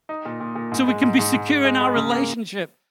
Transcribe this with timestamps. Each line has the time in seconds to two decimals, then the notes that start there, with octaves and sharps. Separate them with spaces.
0.09 D#4
0.25 A#2
0.40 A#2
0.55 A#2
0.72 G#2
0.88 G#3
1.03 G#2
1.19 G#2
1.34 G#2
1.49 G#3
1.64 G#3
1.80 G#3
1.95 C#3
2.11 A#3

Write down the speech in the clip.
So we can be secure in our relationship,